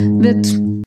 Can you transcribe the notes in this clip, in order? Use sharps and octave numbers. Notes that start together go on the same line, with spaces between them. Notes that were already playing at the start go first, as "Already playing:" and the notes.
Already playing: G#2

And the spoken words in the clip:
wird